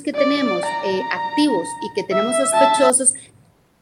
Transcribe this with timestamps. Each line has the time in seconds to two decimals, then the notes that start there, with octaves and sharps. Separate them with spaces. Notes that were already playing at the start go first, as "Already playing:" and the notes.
0.15 D5
0.66 A#5
2.12 E5
2.53 E5 A5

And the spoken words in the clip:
que tenemos eh, activos y que tenemos sospechosos